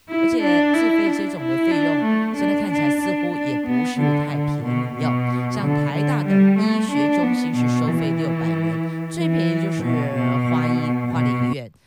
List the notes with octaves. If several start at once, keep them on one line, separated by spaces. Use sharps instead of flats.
E4
D4
E4
D4
E4
D4
A3
D4
D4
D4
D4
B3
D3
D3
B2
B2
D3
D3
G3
A3
D4
B3
B2
E3
E3
B2
B2
B2